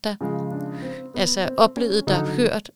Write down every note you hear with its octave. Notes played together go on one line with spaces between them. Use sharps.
C#3 F3 G#3
D4
C4
B3
C4
C#4
D3 F#3 D#4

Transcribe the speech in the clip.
dig altså oplevede dig hørt,